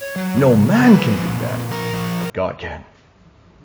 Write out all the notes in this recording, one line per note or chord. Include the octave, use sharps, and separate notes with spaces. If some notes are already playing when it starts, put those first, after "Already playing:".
Already playing: C#5
F#3
C#3
C#3
A#4
F3 B4
F3
A#2
A#2
F3 A#4
F3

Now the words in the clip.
No man can do that, but God can.